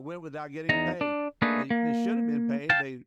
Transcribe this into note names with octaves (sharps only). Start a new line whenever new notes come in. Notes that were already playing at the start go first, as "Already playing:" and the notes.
E2 D#4 A#5
D4
A3 A#3 D4 D#4 G#4 B4
A#3
F5 G5 A5